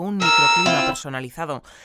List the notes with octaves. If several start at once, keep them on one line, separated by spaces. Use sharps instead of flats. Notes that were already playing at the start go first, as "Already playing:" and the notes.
A#4 E6
C4 E4 F4